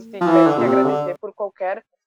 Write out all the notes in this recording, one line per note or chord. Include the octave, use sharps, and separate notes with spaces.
F3
E3
D3
A#2
C3
D3